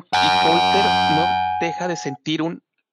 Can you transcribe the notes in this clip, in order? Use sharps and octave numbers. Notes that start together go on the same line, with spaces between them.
F#5 G#5